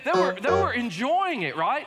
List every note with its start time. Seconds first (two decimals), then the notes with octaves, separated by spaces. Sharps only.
0.14 F#3
0.48 F#2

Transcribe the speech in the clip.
They were, they were enjoying it, right?